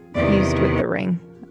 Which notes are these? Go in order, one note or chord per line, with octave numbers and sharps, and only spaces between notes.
E2 C3 D#3 D5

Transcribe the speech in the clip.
used with the ring?